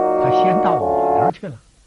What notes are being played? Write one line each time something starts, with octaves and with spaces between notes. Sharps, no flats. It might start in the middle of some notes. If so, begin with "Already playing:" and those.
Already playing: A#2 F#3 A#3 D#4 F#4
D3 F#3 A3 C#4 F4